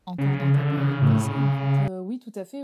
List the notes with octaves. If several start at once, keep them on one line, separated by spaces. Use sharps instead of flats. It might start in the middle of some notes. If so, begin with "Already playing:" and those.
C#3
D3
C#3
A2
C#3